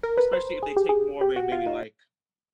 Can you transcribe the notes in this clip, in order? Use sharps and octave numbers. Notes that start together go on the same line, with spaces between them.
A#4
B4
C5
G#4
G4
G#4
G4
F#4
F4
D#4